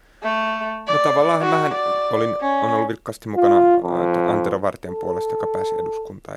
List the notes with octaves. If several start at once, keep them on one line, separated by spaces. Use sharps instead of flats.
A3
D5
F#4
D5
C#4
F4
F2
A4